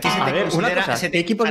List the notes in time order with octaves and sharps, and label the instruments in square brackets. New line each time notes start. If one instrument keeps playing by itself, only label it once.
[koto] F#3 G#3 F#4 G#4 D#5 A5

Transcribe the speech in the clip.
ti se A te ver, una considera... cosa. se te- ¿Qué equipos